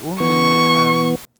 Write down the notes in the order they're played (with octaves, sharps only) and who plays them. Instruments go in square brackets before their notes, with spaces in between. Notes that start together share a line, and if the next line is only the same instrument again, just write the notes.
[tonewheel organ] E3 B3 [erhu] C#6